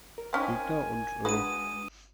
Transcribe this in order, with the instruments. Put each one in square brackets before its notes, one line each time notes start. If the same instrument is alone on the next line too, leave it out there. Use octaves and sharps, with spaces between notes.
[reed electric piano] A#4
[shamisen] C4 C#4 D#4 [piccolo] G#5
[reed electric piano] G#3 D4 [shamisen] F#4 B4 [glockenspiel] D#6 D#7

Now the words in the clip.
Gegner und äh,